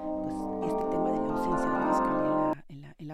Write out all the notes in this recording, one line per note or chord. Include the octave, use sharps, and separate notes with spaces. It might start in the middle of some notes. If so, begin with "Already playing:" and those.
Already playing: G3 C4 D#4
G2
D3
A3 D#4 G4
C3
C3
F3
C3 D4 F4
D4 F4
G3
C4 D#4
C3
G3